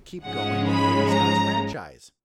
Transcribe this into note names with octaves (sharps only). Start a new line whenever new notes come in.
G#2 F3 G#3 C#4 F#5
B5
A#5